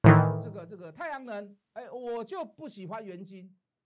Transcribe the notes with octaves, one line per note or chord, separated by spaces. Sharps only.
A2 D#3 E3